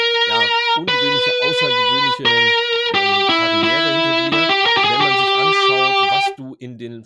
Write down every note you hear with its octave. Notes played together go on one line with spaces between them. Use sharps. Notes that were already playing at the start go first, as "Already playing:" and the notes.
Already playing: A#4
B4
A#4
G4
E4
E4
E4
G4
A#4
G4
G#4
G4